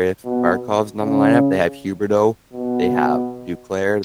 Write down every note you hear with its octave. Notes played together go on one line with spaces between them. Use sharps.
B2
C#3
B2